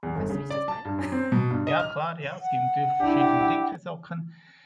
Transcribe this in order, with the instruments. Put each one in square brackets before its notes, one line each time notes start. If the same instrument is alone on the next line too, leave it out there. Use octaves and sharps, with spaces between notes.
[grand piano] E2
G1
C#3
D5
A5
G2
F#2
C4
B2
G2
D#5
F6
[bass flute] F#5
[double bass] D4 E4 [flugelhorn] G4